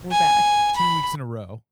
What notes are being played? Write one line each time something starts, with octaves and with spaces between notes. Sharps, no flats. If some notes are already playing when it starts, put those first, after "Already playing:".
G#5
B5